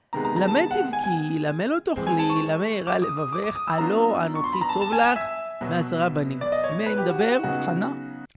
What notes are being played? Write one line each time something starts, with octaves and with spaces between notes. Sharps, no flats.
C3 D#3 G#3 B3 A#5
A#5
A#5
A5
F#5
G#5
G#5
E3 G#3 C4
G#5
A5
C#6
D6
D#6
D#6
D6
D6
D#6
E6
F#3 B3 D4 F4 A#5
C#6
C6
B5
A#5
A5
A5
G#5
G#5
E5
B2 F#3 B3
D5
D#5
C#5
B4
G4
F#4
F#4
F#4
C#3 F#3 B3 D#4 F#4